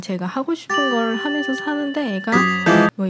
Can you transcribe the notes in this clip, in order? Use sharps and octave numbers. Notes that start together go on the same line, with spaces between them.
G4 A6 F#7
F#2 F#3 C5 D6 D#6 G#6 B6
E3 F3 G#3 A#3 D#5 G6